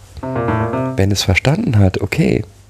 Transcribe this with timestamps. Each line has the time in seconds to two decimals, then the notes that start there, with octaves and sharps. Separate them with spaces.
0.23 C3
0.36 A#2
0.48 A2
0.60 A#2
0.73 C3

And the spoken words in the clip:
wenn es verstanden hat, okay,